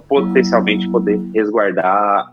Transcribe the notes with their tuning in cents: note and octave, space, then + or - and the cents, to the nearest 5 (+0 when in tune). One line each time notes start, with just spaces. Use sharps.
F#3 +15 A#3 +30 E4 +0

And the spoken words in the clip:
potencialmente poder resguardar